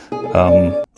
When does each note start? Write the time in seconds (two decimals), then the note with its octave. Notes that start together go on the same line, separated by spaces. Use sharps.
0.12 G#4
0.24 A4
0.36 C#4
0.47 D5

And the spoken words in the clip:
ähm,